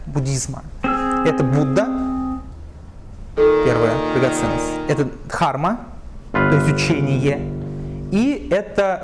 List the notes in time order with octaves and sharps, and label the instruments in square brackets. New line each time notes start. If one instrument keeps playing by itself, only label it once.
[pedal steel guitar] C4 G#4 E6
[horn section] A#2 D#3 [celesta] A4
[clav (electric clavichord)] G1 F4 B4